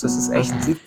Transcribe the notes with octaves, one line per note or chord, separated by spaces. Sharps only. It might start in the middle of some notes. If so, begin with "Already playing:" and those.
B2 F#3 B3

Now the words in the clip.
Das ist echt, sieht,